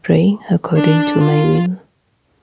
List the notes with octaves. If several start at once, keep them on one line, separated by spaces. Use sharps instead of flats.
D4
F4